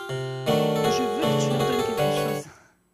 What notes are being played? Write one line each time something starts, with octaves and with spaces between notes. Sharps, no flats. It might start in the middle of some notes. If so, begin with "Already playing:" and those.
Already playing: F4 G4
C3
D#3 F#3 A3 D4
A4
F#2 F#4 G#4
C#3 E3 A3 D4
G4
F#2 F#4 G#4
G#4
G4 A4
D3 G3 B4 C#5
B4 C#5
C#5